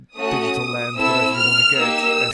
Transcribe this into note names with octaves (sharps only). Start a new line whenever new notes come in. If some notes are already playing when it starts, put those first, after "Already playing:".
A3 C#4 F#4 D#6
C4 E4 A4 E6
F6
A#3 D#4 G4 E6